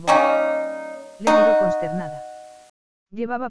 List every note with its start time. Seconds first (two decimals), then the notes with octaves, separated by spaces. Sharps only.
0.08 G3 A#3 C#4 D#4
1.27 D#4 F#4